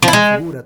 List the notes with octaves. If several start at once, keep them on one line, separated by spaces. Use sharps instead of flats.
F3
E4
G#3